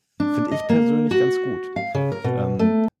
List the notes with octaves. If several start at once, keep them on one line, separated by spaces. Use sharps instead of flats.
D4
D#5
A#3
F#4
F5
C#3
A#4
B2
A3